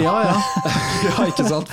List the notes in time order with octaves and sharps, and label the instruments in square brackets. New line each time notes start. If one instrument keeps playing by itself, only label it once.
[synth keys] G5 C6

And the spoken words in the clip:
ja, ja. ja, ikke sant?